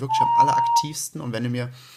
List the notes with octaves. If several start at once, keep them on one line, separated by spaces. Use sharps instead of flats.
A5
A#5
A#5